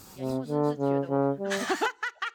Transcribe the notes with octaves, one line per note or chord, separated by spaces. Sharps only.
C3
D3
C#3
C#3
G3